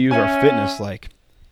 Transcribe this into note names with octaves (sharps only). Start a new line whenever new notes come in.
C#4 E5 G#5